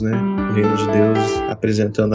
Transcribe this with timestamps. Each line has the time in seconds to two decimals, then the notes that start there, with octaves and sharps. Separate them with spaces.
0.13 G3
0.38 D4
0.64 A4
0.88 E4
1.15 G4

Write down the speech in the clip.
né? O reino de Deus apresentando